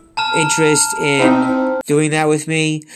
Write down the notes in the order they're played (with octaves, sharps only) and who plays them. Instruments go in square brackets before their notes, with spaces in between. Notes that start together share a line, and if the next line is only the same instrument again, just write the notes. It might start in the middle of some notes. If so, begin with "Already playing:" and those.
[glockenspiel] A5 A#5 F6
[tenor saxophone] C4 [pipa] D#4 E4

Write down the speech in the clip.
interest in doing that with me.